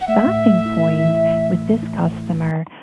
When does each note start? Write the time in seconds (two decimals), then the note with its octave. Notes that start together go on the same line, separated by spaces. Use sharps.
0.01 F#5
0.08 A3 E5
0.26 A2
0.47 A3
0.65 E4
0.86 A3
1.04 E3
1.24 E3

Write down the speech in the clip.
stopping point with this customer